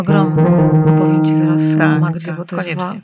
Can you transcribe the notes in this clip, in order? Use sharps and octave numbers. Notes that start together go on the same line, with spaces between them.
D#3
D#3
F3
D#3
D#3
D#3